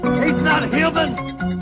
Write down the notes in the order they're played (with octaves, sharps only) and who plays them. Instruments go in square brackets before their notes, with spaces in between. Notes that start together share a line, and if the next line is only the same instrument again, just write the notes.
[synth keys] F#3 [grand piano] B3
[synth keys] D#3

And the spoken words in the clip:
he's not human.